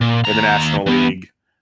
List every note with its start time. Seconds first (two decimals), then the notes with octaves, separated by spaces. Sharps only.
0.01 A#2
0.25 D#2 A#5
0.86 E3 B3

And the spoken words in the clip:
in the National League,